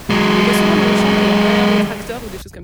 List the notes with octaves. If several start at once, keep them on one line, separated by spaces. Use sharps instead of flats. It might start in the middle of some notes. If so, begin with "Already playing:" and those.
F#3 G#3